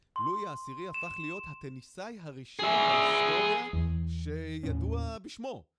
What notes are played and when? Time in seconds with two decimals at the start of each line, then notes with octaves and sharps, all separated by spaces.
0.16 C6
0.94 E7
2.59 G#4 E5
3.73 E2
4.63 D#2 A2 C#4